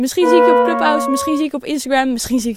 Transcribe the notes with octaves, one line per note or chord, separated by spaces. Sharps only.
A#3 B4
C#5